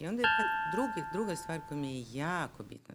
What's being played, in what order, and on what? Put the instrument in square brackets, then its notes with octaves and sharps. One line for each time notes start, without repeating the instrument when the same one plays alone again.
[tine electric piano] A5 F6 G6 G#6